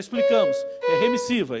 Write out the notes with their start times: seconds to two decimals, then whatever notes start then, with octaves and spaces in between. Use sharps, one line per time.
0.16 C#5
0.83 B4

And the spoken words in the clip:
explicamos, é remissiva,